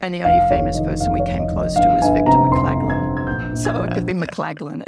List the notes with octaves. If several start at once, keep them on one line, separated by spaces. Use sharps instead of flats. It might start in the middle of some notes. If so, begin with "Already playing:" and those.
F1 F5
F1 C#5
D#3 D#5
F2 F5
C#5
F1
D#5
F1
D#5
G1 F5
G1 G#5
C3 A#5
F2 C6
G1
G#6
G1
G#6
A#1 G6
A#1
G#6
F3